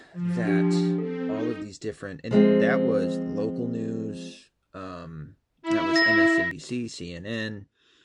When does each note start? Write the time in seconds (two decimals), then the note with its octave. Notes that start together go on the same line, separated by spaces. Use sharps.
0.13 F3
0.45 D4 G4
0.98 C4 A4
1.29 D#4
2.31 F3 G#3 C4
5.62 E4
5.96 A#6